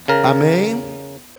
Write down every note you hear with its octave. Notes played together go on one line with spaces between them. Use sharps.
C#3 A#4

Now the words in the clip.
Amém?